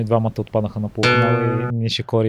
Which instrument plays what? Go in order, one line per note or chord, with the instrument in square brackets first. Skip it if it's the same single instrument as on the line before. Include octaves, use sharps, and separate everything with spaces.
[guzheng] B2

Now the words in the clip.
и двамата отпаднаха на полуфинала и Нишикори